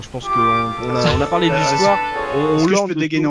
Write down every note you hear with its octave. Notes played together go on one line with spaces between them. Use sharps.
F4 G4 D6
A4
D4 A4 B4 A5
C4 F4 F#4 G#4 A4 C#5